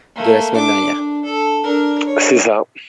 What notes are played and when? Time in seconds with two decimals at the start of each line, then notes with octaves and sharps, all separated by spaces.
0.15 A3 A#3
0.54 D4 D6
0.94 D4
1.25 A4
1.63 D4 A#4
2.06 C#5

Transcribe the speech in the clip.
de la semaine dernière. C'est ça.